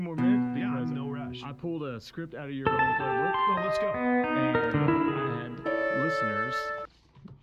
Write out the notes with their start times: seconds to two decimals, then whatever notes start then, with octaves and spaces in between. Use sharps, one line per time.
0.18 B2
2.67 A4
2.79 A5
3.00 G4
3.34 C6
3.57 D#5
3.94 B3
4.24 D#4
4.55 A#4
4.74 D3
4.88 E4
5.08 G#4
5.65 E4 A4 C#5 D5